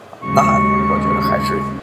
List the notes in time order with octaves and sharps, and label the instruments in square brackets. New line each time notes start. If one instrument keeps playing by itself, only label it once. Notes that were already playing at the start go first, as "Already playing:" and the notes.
[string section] D#2 C#3 [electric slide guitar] F#3 G#3 [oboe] C#6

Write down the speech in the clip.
那我觉得还是